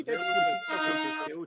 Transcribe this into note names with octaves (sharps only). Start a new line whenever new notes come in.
F5
D#4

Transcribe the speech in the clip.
ideia de por que, que isso aconteceu?